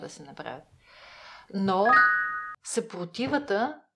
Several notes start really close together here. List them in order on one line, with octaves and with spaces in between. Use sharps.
G#6 D#6 A#6 F#6